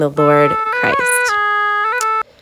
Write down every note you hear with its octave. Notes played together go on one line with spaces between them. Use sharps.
A4
A4
B4
C#5
B4
G#4
A4
B4
A4